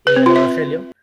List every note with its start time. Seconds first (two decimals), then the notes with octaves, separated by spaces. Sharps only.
0.07 B4
0.16 C4
0.26 F4
0.36 E5